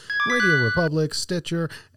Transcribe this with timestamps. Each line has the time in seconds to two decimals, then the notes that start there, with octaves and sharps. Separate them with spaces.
0.10 G#6
0.20 D6
0.30 B6
0.40 F#6
0.50 F#6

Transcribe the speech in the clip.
Radio Republic, Stitcher,